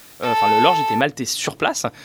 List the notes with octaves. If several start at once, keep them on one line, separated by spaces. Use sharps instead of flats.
A4